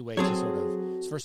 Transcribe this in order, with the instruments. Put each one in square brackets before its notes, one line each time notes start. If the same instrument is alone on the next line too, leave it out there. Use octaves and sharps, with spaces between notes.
[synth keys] F#3 G#4 [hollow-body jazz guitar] C4 A4 C#5 [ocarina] F#4